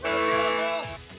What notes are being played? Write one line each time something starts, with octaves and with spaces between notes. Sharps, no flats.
E3 A3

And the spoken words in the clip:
We're the beautiful.